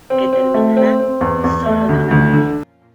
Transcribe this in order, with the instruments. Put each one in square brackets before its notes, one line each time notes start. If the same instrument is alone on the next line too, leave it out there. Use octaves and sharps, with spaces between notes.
[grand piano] C4
C4
A3
C4
C4
E2
E2
A3
D2
D2
D3